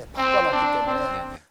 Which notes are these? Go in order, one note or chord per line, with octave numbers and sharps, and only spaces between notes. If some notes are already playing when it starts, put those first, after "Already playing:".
C4
D4
C4